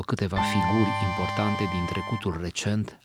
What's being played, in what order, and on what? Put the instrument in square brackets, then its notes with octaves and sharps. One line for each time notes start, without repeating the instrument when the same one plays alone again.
[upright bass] G#2 [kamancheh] D5 G5 [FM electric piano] A5 A6 [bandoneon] C6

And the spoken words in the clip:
câteva figuri importante din trecutul recent